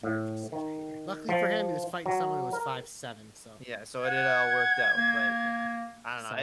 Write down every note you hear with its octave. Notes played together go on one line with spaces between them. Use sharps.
A2
D#3
F3
F#3
A#4
F#5 G#6
A#3